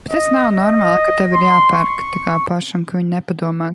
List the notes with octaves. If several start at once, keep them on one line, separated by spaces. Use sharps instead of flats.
D#5
D#5
C6
C#6